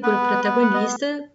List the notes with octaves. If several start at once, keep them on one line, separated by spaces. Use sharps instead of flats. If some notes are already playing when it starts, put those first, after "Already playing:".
B3 B4
B3
F#5
D#5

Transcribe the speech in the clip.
para o protagonista